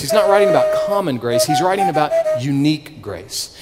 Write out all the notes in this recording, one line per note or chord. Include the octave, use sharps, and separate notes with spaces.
E5
D#5
D#5
F#5
G5
G5
E5
D#5